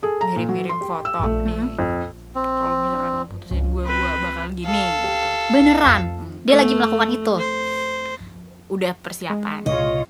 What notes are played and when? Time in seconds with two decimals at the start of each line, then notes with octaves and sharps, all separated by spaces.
0.03 G#4
0.21 A#5
0.36 A#2
0.49 F#3
0.69 C6
1.05 E6
1.23 A3
1.79 F2
2.35 C4
3.85 C4 B4
4.66 A4 F5
6.48 A3
7.38 C5
9.30 G#3
9.66 C2 A#2 C#3 F4 C#5 D#5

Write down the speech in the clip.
ngirim ngirim foto nih kalau misalkan mau putusin gue gue bakal gini gitu beneran Hmm. dia lagi melakukan itu udah persiapan